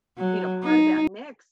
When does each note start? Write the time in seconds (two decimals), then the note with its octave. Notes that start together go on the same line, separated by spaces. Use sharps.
0.18 F#3
0.63 D#4